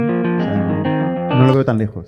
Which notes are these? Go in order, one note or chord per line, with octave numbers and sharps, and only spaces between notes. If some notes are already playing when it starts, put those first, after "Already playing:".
Already playing: A#3
F3
F3
F2 G#3
F2
D#3
D#3 C4
F2
F2
D#3 D4